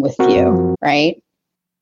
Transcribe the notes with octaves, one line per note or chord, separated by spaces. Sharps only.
C4 F#4 A#4
F#2
F3